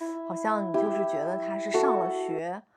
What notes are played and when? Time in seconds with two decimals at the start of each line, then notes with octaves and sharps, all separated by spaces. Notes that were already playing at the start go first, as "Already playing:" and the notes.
Already playing: E4
0.74 E4 G4
1.74 F#4 A4